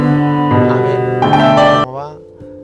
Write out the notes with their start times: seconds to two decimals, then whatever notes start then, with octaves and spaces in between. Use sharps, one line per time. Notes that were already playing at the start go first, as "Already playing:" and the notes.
Already playing: D3 B3 B5
0.51 B2 G3 B3
1.22 D3 A3 G5
1.33 G5
1.40 E5
1.57 D5